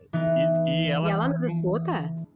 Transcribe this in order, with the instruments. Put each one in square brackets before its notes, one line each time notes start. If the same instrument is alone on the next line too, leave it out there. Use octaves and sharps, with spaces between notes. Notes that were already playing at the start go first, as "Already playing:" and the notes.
[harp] E3 B3 D#4